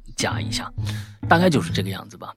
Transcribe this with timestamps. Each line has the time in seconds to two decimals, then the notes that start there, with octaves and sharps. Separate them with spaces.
0.20 C#4
0.31 G#2 B3
0.78 G#2
1.23 G#2 C#4
1.39 B3
1.55 E3
1.69 G#2 E3